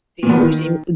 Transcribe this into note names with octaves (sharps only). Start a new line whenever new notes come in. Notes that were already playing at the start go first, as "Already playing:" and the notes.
A#2
B3
D#3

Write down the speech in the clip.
o